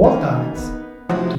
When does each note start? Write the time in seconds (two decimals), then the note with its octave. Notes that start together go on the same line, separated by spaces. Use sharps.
0.04 C#3 E3 A#3 D#4
0.56 B3
1.09 D2 C3 F3 F#3 G#3 E4 F#4 G4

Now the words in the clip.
all talents to